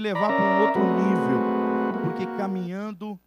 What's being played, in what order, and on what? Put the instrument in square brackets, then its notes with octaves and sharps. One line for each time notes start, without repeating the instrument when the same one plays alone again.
[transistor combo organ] D5 A#5 B5
C#4 A#4 D5 E5 A#5
F#3 G#3 A3 C4 F#4 B4
A#3 F#4